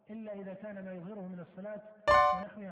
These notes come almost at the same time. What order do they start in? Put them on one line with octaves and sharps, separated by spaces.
D5 C6 F#5